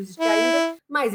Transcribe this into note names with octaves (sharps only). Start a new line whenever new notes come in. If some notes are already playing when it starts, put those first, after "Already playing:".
E4